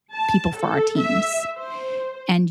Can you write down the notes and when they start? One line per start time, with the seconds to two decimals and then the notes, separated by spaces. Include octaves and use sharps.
0.14 A5
0.57 A4
0.98 E5
1.57 C5